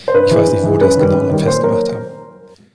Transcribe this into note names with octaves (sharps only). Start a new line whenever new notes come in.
C5
G2 B4
E3 G#3
G2
E3 G#3
F#2 B4
D#3 G3
F#2
D#3 G3
A#2 C5
F#3 A#3 A#4